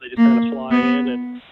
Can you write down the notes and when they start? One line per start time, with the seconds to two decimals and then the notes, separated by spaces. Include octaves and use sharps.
0.17 A#3
0.71 B3